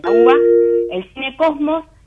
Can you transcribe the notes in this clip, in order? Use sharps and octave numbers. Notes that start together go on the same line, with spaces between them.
F4 A#4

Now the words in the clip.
la UBA, el Cine Cosmos,